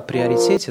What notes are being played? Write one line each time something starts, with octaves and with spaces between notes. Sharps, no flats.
F3
A#4
D4